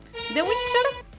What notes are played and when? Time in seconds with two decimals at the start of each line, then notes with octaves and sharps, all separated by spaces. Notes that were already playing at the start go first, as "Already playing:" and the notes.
0.15 A#4
0.44 B4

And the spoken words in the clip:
The Witcher,